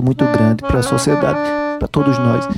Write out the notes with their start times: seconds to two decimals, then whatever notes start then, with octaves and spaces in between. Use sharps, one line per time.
0.18 D4
0.63 C#4
0.75 B3
0.86 C#4
1.07 D4
1.21 C#4
1.33 D4
1.96 C#4